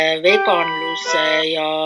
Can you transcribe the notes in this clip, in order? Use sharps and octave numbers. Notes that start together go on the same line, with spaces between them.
G4 G5
B5
B4 E5